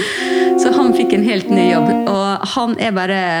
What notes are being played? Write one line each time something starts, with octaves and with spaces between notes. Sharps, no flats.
C4 F4 F#4
A#3 D4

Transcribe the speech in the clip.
Så han fikk en helt ny jobb, og han er bare